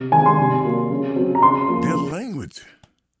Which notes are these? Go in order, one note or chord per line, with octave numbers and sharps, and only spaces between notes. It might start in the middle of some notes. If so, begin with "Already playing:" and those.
Already playing: C3
D#3 G#3 C4 G#5
C6
C3
F#3 A#3
C#3
F#3 C4
A#5
C#3 C6
F3 A#3
C#3